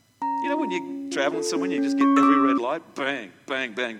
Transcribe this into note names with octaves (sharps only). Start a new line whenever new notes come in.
C#4 A#5
F4
C#4
C#4
F4
A4
C#4
C#4
C#4 C#6
E6
C#4 D6